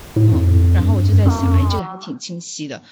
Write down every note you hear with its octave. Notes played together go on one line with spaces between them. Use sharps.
A2
F2
G2
F#2
F#2
F2